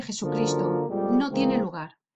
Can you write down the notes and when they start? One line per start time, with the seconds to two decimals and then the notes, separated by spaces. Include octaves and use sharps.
0.23 F#2 D3 F3 A#3 F4
0.88 F2 A#2 G3 G#3 G4
1.31 C#3 E3 G#3 A#3 C4